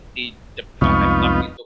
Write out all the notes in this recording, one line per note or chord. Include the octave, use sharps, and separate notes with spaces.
C2 F2 G#3 B3 D#4 F4 C#6